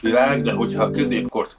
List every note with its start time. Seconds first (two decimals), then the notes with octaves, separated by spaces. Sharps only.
0.05 B3 G6
0.29 D3
0.51 G3
0.74 D3
0.96 B3